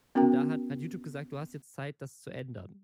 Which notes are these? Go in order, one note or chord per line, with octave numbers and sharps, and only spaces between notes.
B3 C#4 F#4 A#4 G5